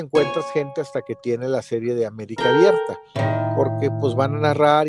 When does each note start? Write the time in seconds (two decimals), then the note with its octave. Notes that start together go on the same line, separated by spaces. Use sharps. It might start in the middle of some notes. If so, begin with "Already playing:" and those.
0.15 C#5 G#5
2.38 A4 A#4 G5 A#5
3.16 A2 D#3